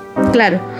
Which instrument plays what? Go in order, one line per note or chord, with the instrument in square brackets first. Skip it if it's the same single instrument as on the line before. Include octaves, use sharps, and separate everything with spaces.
[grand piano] G3 C4 D#4